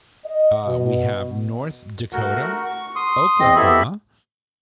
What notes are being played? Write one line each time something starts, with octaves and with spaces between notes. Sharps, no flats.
D#5
B2
A3 F#4 A#4 F#5
C#6
C6 D#6
E2 C4 D#5
B3 E4 G4 A4 E5 B5